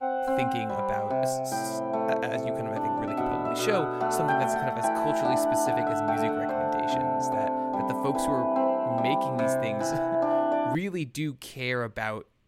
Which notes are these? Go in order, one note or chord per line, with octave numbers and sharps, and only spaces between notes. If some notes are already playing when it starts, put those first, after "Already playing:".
Already playing: C4 F#5
C4
G3
C3
A2 G5
A3
C3
D4
D5
E5
B2 F#5
E5
B2
F#5
A3 F#5
G5
A3
F#5
E3 G5
D4 F#5
D3 F#5
E5
A3 G5
F#5
D4 C5
C3
C3
G3
E3 B4
C4
G3
C3
E3
D4
D5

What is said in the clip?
thinking about as you kind of I think really compellingly show something that's kind of as culturally specific as music recommendations that that the folks who are making these things really do care about